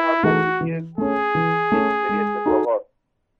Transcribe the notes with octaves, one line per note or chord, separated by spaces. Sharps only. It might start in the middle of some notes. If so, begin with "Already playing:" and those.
Already playing: E4
E3 A3 D#4 F#4 G#4
E3
A3 C#4 G#4
E3
A3 C#4
G#3
D#4 F#4 A4